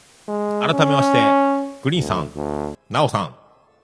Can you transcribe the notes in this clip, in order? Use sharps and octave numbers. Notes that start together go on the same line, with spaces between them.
G#3
C#4
D2
D2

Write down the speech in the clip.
改めまして、グリーンさん、ナオさん、